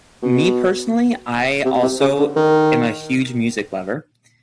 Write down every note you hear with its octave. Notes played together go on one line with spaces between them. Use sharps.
B2
C3
C3
C#3
D3
D#3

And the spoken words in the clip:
me personally, I also am a huge music lover